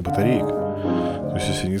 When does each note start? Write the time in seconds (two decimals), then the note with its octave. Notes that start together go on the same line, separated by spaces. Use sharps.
0.06 D3 F5
0.14 D5
0.23 D#5
0.32 G#3 D#4 G#4
0.41 D#5
0.57 G2 F5
0.82 F3 C4 D#4 G#4 F5
0.99 D#5
1.08 D2 D5
1.24 C5
1.32 D3 G3
1.41 C5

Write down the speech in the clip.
батареек. То есть, если не